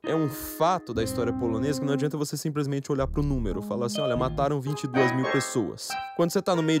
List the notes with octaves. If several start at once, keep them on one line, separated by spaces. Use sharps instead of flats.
D#4 F4 G#4
D#1 G2 A#2 C4
D1
G#3
D#5
A1 D#2 F4
G#4
E4 C#5 D#5 F#5 G5
G4 A4 C5 C#5 D#5 C#6
G5 E6
A#4